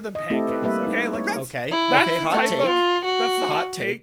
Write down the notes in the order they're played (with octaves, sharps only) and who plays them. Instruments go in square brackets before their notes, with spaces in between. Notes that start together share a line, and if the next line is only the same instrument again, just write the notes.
[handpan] D#5
A3 C4 E4 G4 A4
B4
G3 A#3 G4 B4 E5
D#4
C#5
[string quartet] E4
A3
F4
F#4